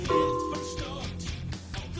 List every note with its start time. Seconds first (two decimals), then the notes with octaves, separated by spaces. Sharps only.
0.08 D#4 F4 G4 B4 C6 C#6